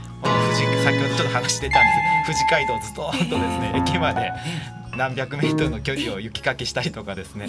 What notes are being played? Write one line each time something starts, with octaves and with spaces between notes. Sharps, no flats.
A#2 E3 G#3 C#4 B4 G#5 A#5 A6
G#5 A5 C7
F2
F2
F#5
E7
D#3